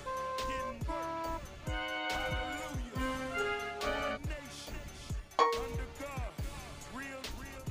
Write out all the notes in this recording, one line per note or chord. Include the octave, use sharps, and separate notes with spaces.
C5
E4
D#4 C5 F#5
C4
G#4 F5
A3 C#4 D5 D#5 F#5
A#4 C#6